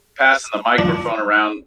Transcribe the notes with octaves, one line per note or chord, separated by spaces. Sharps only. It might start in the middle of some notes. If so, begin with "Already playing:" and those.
F3 D4